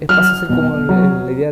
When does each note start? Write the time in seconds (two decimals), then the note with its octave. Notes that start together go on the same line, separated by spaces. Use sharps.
0.09 F#3 F6
0.49 B2
0.89 F#3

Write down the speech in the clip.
pasa a ser como la idea